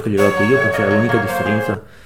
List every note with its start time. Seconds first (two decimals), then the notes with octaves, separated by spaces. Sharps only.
0.18 F#3 C#5
0.37 F#3
0.55 A2
0.73 A#3 C#5 D#5
0.91 F#3
1.09 A#3
1.28 A#3 C5
1.46 G#4